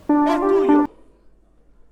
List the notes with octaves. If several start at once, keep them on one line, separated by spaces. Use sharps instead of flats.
D4
F4
G4
D4